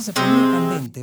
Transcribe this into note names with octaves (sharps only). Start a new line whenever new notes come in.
C3 G#3 C4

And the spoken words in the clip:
se ponía candente,